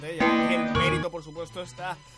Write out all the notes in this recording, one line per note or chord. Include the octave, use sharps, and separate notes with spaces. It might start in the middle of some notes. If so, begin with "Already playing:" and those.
A#3 B3 D4 E4 B4 D#5 G5
E2 B2 D#3 A#4 C#5 G#5 D6